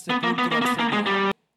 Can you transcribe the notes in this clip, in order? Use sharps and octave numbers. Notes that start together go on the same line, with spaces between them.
B3
A#3
B3
A#3
A#3
B3
A#3
G#3
G3